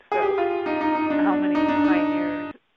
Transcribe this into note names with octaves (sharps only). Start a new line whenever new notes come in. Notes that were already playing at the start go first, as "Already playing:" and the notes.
G#4
G4
F4
D#4
D#4
D#4
D4
D4
D#4
D4
D#4